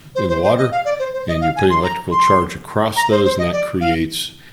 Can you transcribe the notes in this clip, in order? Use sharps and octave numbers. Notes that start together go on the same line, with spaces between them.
C5
C5
C5
D#5
F5
D5
C5
C5
D#5
F5
G#5
C6
A#5
C6
A#5
C5
C5
D#5
D5
F5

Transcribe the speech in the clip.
in the water, and you're putting electrical charge across those, and that creates